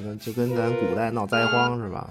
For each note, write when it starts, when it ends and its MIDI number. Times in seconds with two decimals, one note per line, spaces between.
0.50 1.01 65
0.50 1.01 70
0.50 1.01 71
1.33 1.65 57
1.33 1.65 68
1.33 1.67 89